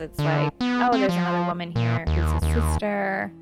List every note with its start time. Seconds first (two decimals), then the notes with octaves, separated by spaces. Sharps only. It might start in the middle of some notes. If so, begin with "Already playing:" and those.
0.19 D3
0.61 B3
0.92 C4
1.09 F3
1.76 A#2
2.07 D#2
2.42 D#2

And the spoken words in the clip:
it's like, oh, there's another woman here who's his sister.